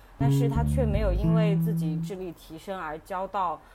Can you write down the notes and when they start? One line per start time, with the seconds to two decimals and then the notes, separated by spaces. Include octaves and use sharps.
0.21 C#3
0.55 D2
0.93 G#1
1.24 E3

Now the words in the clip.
但是他却没有因为自己智力提升而交到